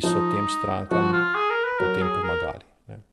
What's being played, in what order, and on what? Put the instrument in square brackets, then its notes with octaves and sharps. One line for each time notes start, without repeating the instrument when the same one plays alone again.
[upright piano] F3 [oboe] D#4
[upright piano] F3 [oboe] F#4
[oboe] F4
G#4
A#4
B4
[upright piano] F#3 [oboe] A#4
[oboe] G#4
A#4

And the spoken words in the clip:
so tem strankam potem pomagali.